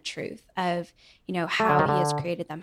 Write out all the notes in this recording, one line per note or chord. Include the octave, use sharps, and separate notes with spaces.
A3
D3
D#3
D3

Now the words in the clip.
truth of you know how he has created them